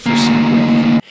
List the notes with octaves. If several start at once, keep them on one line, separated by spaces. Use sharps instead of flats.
D2 A#3